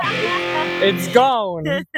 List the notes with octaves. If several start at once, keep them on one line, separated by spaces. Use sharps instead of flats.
C3 F3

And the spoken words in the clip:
it's, gone